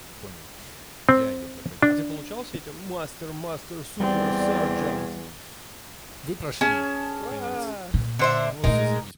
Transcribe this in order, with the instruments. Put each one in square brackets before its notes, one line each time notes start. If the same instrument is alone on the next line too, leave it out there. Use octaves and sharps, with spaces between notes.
[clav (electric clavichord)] C4
D4
[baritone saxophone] E2 [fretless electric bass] G3 [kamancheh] C4 [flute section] D5
[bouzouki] C#4 G#4 A5
[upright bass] A#2
[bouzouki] D3 C5 E5
[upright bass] A#2 A3 [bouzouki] G#3 D#4 A#4